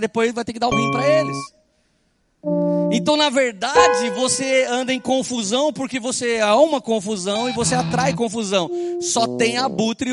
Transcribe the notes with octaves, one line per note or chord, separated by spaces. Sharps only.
C#3 C#6 D7
F3 D4
B4 G#5 C6
D#2 G5
D#2 E3
F4
B2
C#2